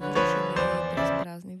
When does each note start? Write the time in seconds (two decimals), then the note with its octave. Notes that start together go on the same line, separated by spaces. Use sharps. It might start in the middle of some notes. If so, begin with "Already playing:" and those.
Already playing: D3 E3 B4 C#5
0.15 F3 B4 C#5
0.56 E2 C5 D5
0.97 C#3 D5 E5